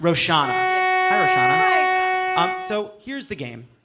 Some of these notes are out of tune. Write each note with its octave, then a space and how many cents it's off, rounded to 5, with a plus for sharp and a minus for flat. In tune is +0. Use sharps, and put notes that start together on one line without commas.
F#4 +5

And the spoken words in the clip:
Roshana. Yes. Hi, Roshana. Hi. Um, so here's the game,